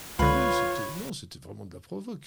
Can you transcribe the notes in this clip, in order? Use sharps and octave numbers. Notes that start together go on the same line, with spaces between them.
C#2 D3 F4 B4 C#5